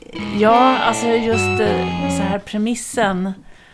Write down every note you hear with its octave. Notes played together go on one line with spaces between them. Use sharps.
G#3 E4
A#3 C4 D4 A4
A2 D#5 F#5
G2 F#4 E6
F2 G#4
C#4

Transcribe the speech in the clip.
ja, alltså just eh, så här premissen.